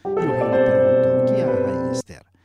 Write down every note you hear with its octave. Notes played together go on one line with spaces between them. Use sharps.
G3 G4
A4
B2
C5
C4 D5
B2 C5
G3
B2
C4
B2
G3
B2 B4
C4
B2